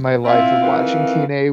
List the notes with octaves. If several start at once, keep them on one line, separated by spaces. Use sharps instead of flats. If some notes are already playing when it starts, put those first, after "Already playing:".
C4 E4 F4
F2 D#3 E3 F5